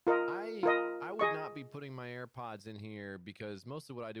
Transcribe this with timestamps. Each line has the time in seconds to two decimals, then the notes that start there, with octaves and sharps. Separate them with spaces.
0.07 F4 A#4 D#5
0.63 F4 A#4 D#5
1.19 G#4 D#5 C#6